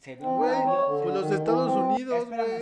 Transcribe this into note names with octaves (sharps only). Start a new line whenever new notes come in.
C4
D#4
C4
C#5
D3
D#3
E3
C4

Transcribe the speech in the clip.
Se ve un Güey, cambio. se- pues los de Estados Unidos, espérame, güey.